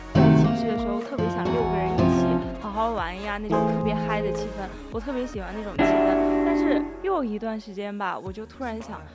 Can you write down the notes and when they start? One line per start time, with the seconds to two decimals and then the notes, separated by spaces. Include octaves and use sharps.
0.15 C3 D#3 F#3 A3
0.44 A#3
1.18 F3
1.45 E2 E3 F#4
1.98 C3 F3 C#4
3.50 E3 A3 G#4 C5
5.79 D4 E4 F#4 G4 E5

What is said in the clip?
在寝室的时候特别想六个人一起好好玩呀，那种特别嗨的气氛，我特别喜欢那种气氛。但是又一段时间吧，我就突然想